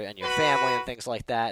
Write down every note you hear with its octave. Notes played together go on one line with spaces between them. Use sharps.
F#4 B4 B5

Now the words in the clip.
and your family and things like that.